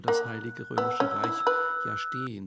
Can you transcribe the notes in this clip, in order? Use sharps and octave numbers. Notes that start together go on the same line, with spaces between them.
A#3 F#6
B3 E6
C#4
E6
E4
E6
B4 F#6